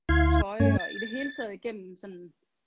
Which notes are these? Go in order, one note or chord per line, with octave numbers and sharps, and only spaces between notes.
D2 E4 F5 C6 G#6
G2 A3 C#4 C#5 G#5
A6